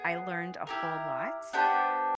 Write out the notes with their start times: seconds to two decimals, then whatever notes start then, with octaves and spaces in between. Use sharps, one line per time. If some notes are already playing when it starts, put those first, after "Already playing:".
Already playing: B3 G#4
0.67 E4 G4 A#4
1.53 B3 D4 G4 C5